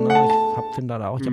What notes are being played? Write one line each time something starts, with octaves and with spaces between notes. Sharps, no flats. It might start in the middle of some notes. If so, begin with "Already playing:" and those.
Already playing: A3 D4
F#5
A5
A5